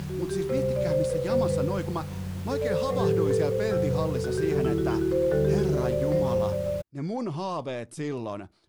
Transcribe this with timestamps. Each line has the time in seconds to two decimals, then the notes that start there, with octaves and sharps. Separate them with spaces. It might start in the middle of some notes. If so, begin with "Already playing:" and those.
Already playing: E2 D3 F#3
0.09 F#4
0.29 G4
0.49 D2 C3 G3 C5
0.63 C5
0.76 D5
0.90 C5
1.10 B4
1.30 F#2 D3 G3 C5
1.50 B4
2.10 F#2 F#3
2.50 A4
2.61 D5
2.70 C5
2.90 A2 F#3 B4
2.99 G4
3.04 A4
3.17 G4
3.26 B4
3.31 A4
3.51 C5
3.71 E2 C3 F#3 C5
3.91 B4
4.11 A4
4.24 F#4
4.38 G4
4.51 D2 D3 F#3 A4
4.65 E4
4.78 F#4
4.91 E4
5.01 F#4
5.12 C5
5.22 C5
5.31 D2 D3 G3 A4
5.45 G4
5.58 F#4
5.72 D5
5.82 C5
5.92 D5
6.02 C5
6.12 G2 F#3 C5
6.32 C5
6.52 D5
6.66 D5